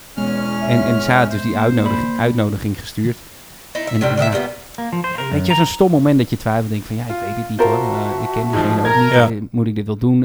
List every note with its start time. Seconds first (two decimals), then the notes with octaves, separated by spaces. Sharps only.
0.17 E2 B2 G#3 C#4 F6
0.61 E5
1.30 C5
1.49 A#3
1.85 A#2 D5 B5
3.75 D#4 E4
3.87 E5
4.01 A2 C3 G3
4.17 D3 D#3 D#5 E5
4.32 A#2 G3 A#3 B3
4.78 A#3
4.93 F3
5.04 C5
5.18 A#4
5.32 F#2
5.50 A#5
7.10 F4
7.59 F4 F#4 A#4 C5 E5 A5
8.53 G#2 F3
8.85 A#4 G#6